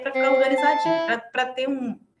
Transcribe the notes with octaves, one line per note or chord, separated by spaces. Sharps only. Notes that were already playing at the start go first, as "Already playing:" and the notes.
C4
A5
E4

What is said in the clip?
para ficar organizadinho, para ter um.